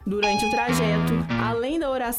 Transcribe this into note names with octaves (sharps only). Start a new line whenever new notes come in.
G#5
E2
A#2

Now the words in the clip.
Durante o trajeto, além da oração